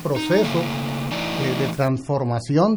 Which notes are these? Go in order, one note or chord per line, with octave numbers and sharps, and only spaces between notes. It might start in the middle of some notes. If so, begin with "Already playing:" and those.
D#4
C#3 A3 A#3
E3 A3 D#4 E4 D5